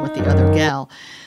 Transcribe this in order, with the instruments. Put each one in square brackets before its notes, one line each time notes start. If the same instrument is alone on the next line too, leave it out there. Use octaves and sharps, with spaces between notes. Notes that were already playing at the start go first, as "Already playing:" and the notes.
Already playing: [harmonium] D#4
[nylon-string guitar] G2
[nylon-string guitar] F#2 [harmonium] D#3